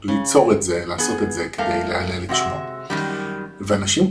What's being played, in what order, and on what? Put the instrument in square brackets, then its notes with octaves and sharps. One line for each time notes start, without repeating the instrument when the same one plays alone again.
[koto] C#3
[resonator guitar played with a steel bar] B3 G#4
G3 A3 A#3 F5
C3 G#3 F#4 E5
F#2 C3 D#3 G3